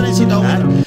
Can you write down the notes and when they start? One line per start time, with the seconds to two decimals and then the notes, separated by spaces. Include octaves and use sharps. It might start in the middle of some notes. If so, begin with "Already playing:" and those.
Already playing: A#2 F#3
0.20 A#3
0.64 C#3